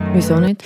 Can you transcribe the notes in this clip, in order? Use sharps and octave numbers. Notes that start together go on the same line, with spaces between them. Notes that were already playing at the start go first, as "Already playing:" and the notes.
Already playing: F#2 D#3 A3
B4